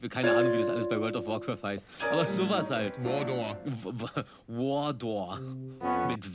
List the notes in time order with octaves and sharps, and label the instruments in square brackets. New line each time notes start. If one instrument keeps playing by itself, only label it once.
[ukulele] F4 C#5 D5
[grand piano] C#4 A#4 D5 D#6 G#6 D#7
A2 G3
D#4 C#5
[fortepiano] C4 C#4 G4 B4
F#3 A3 C4 D4 F4
[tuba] C3
[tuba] F2 [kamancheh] B3 C#4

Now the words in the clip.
keine Ahnung, wie das alles bei World of Warcraft heißt. Aber sowas halt. Mordor. Mordor. Mit